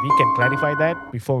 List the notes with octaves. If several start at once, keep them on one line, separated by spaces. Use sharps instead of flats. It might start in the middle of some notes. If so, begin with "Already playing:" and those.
Already playing: C#6
C6
F#6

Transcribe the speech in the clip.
we can clarify that before